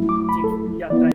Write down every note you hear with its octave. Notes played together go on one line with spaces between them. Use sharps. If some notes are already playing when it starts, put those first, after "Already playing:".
Already playing: F#2 F#3 A3 E4
D6
B5
A4
E3 B3 E4 D5